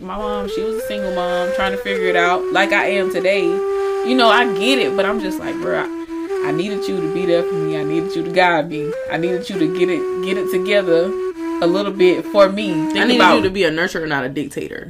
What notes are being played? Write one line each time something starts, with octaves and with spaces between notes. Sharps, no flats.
B4
G4
A4
C5
B4
B4
A4
F#4
E4
G4
F#4
G4
F#4
G4
D#4
E4
F#4
E4
E4
G4
F#4
G4
A4
C5
B4
G4
F#4
E4
D#4
D#4
E4
E4
D#4
D#4
D#4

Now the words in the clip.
my mom. She was a single mom trying to figure it out, like I am today. You know, I get it, but I'm just like, bro, I, I needed you to be there for me. I needed you to guide me. I needed you to get it get it together a little bit for me. Think I needed about, you to be a nurturer, not a dictator.